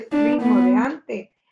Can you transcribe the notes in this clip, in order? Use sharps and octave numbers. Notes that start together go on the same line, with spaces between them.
D4
B3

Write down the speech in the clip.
ritmo de antes,